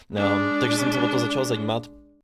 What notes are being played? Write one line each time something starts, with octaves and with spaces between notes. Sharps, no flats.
G#3 D4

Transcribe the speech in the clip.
Um, takže jsem se o to začal zajímat.